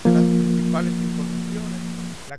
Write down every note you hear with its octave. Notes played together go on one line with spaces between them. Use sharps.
F3 A#3